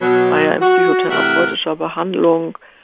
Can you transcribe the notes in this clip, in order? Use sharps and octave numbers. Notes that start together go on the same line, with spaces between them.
B2 F#3
F#4
A2 C3 E3 A#4 E5 F#5